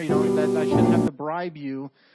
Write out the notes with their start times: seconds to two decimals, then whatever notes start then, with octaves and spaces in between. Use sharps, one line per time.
0.09 B2 G3 B3
0.71 A#1 A2 F#3 A#3 D4